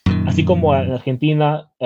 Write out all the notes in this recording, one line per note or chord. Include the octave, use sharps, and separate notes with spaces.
F#2 A#2 D#3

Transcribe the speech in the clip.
Así como en Argentina,